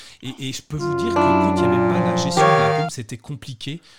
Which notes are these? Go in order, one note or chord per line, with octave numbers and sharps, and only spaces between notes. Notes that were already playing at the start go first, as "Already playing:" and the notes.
F#2 F4
D4 E4
A#2 F4
F3
D#3 G4 C#5 F5